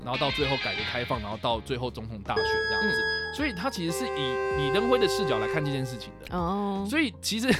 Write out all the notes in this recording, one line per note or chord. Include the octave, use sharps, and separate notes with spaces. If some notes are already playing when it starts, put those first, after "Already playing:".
A3
C5
G#4
G5
G3 F5
A4 G#6
G4 C5